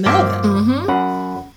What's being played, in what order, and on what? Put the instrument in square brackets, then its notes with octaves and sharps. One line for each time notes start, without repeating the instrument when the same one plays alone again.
[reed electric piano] G2 D6 [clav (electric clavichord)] F3 A#3 E5
[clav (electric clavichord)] F#2 [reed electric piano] C#4 F#5 B5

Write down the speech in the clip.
know that Mm-hmm.